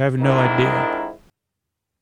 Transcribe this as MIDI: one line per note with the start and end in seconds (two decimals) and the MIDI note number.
0.21 1.11 41
0.21 1.11 44
0.21 1.11 51
0.21 1.11 62
0.21 1.11 64
0.21 1.11 70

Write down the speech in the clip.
I have no idea.